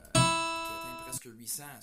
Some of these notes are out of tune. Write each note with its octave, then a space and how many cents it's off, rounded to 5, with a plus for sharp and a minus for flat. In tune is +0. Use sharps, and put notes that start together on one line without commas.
E4 +0 C#6 +0